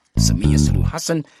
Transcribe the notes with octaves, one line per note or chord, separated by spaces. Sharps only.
A1
D2
F1